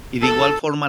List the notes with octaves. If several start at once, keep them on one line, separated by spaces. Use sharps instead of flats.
A4